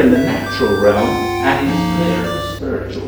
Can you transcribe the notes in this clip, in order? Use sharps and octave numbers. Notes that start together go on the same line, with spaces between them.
E5
D6 G6
F4 F#5 G5
F3 A#3 D#4
D5 D6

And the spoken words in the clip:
in the natural realm and it's clear in the spiritual